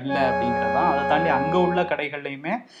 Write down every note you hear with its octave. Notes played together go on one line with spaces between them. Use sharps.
E2 F#3 C#5 G#5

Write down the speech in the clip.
இல்லை அப்படிங்கிறது தான். அதை தாண்டி அங்கே உள்ள கடைகள்லையுமே